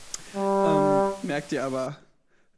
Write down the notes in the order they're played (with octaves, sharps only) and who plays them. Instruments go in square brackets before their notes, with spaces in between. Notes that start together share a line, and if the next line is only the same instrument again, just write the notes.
[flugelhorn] G3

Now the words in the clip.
ähm, merkt ihr aber,